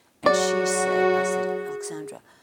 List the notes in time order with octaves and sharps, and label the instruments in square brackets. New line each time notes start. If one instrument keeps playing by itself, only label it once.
[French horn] F#3 [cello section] F#4 [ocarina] G#4 [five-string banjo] D5